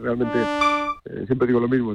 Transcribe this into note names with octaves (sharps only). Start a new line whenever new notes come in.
D4
D6